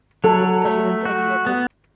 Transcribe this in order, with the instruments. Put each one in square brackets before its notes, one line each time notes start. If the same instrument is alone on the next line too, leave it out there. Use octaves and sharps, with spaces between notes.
[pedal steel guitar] F#3 [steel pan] A4
[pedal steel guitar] A3
F#4
B3